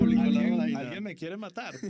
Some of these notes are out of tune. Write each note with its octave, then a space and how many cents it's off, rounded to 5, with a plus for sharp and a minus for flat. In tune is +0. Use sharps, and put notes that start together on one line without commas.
G3 +15 A#3 +0